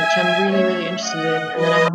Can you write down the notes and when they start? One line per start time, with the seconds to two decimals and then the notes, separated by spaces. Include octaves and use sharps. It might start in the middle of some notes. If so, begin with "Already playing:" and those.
Already playing: E5 G#5
0.50 F#3 A3 C#4 C#5 E5
1.04 D#5 F#5
1.57 F#3 B4 D#5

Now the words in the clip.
which I'm really really interested in, and then I have